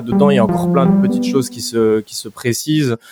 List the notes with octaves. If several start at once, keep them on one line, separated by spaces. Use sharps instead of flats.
G3
F3
G3
B3